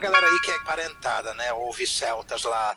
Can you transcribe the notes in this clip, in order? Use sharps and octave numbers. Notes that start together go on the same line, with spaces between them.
C#6 F6 G#6 D7